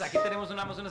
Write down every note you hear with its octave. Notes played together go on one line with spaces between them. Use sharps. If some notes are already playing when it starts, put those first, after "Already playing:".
D#5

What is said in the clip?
aquí tenemos una, una